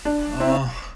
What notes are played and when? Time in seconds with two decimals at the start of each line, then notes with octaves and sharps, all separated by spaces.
0.05 D4
0.40 C4 E4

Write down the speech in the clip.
oh,